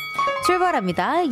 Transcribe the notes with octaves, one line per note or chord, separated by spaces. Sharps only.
C#6
C#5
C6
D#6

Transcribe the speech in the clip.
출발합니다.